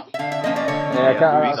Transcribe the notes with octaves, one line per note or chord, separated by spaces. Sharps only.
E5
D3 F5
E5
F3 A#3 C#4 D#5
D5
D3 C#5
F3 A#3 C#4
D3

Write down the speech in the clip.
Mais? É, é as